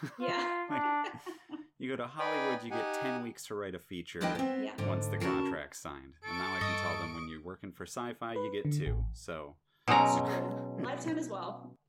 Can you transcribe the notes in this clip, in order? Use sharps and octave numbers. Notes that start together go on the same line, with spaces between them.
F4
D4
D#4 B4 D5 G5 G#5
D#4 G4 F#5 G#5
G#3 B3 D4 E4 D#5 G5
B3 C4
G#2 D3
C#3 F#4 A#4 A5
A4 C#6 D7
G2 D#5
B4
D3
A1
B2 F#3 G#3 C#4 A#5